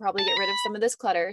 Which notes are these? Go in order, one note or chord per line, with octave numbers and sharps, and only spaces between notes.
A5
A#5
B5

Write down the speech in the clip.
probably get rid of some of this clutter.